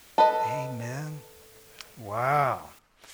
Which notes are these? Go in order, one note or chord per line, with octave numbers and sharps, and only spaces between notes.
A4 B4 D#5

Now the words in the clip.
Amen. Wow.